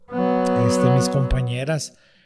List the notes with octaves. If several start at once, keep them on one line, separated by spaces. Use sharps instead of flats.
F#3 B3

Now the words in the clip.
este, mis compañeras,